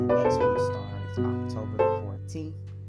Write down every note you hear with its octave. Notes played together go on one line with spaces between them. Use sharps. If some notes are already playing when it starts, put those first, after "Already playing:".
Already playing: B2
B4 D5
A4 C5
B4
B4
B2
A4 C5